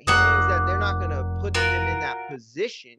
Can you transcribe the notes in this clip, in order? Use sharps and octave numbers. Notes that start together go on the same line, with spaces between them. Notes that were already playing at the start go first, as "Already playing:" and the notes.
F1 A#3 F#5 D#6
F4 F#4 A#4